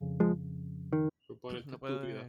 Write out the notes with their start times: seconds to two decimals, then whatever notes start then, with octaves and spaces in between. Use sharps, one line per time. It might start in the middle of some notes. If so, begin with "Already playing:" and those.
Already playing: F2 C#3
0.20 F3 G#3
0.93 D#3